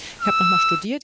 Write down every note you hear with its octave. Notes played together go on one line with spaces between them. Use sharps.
E6